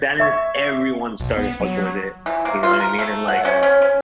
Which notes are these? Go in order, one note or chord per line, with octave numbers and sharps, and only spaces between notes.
E5 C#6 G#6
B1
B3
F#3
E3
A#3
F4
A#4
A3
F#5
C#4
C#4
C#4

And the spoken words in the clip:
that in, everyone started fucking with it. You know what I mean? And like, yeah.